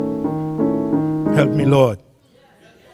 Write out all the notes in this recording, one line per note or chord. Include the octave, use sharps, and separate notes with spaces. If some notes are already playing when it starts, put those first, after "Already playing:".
Already playing: D#3 A3 C#4
D#3
A3 C#4 E4
D#3
G#3 D#4
C#3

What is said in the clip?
Help me, Lord.